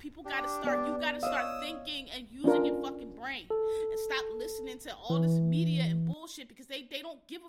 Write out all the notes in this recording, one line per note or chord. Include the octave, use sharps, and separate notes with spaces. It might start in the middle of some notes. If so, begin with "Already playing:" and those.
D4 G4
B3 D5
C#5 D#5 F5 D#6 E6
C#4 D4 F4 A#4
A4
E3